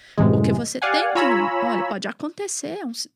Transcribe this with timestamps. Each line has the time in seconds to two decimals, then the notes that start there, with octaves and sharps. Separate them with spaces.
0.18 F#2 A2 C3 E3 G#3
0.82 G4 D5 F5 F#5 G#5
1.15 F4 C#5 G#5 A#5 B5 E6